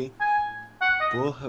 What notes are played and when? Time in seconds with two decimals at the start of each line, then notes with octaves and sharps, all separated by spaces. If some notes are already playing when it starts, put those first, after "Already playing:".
0.20 G#5
0.81 F#5
1.00 D#5